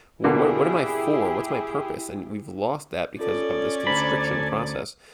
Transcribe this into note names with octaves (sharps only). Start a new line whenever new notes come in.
B2 D3 A#3 E4 G4 G#4
C#4 F4 A4 C#5 D5
D2 A4 C5 G#5 A#5 B5 D6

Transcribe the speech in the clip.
What, what, what am I for? What's my purpose? And we've lost that because of this constriction process